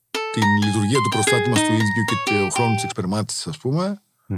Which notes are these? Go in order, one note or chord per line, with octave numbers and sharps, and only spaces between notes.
A4
A#5
G#5
C6
G5
G#4
D#4
A#5
C#5
G4
G4